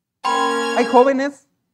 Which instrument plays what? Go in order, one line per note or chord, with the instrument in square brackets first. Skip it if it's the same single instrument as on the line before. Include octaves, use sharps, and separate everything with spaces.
[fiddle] A#3 C#4 [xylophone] G5 B5 [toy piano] C6 [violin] F6 G#6